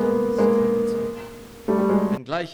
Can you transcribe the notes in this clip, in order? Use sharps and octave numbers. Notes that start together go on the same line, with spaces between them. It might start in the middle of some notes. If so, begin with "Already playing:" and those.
Already playing: G#3 A#3 B3
G#3 A#3
G3 A3
G3
F#3 G#3